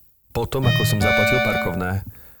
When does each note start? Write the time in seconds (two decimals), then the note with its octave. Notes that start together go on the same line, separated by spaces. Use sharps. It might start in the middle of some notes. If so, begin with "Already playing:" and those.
0.64 A#2 D#3 D#5
1.01 A3 D5 F#5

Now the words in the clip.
Potom, ako som zaplatil parkovné.